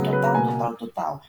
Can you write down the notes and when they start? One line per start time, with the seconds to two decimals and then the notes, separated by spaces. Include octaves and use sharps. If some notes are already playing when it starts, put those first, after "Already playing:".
Already playing: C#3 F#3 B3
0.13 B4
0.25 A#5
0.34 A#3 G#5
0.38 B2